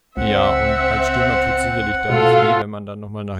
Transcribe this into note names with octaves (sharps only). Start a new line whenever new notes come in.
C#2 C4 E5 F#5
B2 A3 F4 A4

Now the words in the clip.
Ja, und als Stürmer tut es sicherlich dann nicht weh, wenn man dann nochmal nach